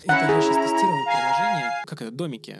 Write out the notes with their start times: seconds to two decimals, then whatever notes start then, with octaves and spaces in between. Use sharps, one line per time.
0.09 C#4 E4 F#5 A#5
0.29 G#4
1.06 F5 G#5 C7